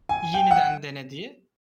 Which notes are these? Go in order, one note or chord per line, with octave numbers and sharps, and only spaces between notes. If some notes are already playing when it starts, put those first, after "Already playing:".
G#5
G5
F#5